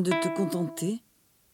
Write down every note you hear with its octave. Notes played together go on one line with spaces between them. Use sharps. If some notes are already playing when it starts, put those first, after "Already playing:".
E4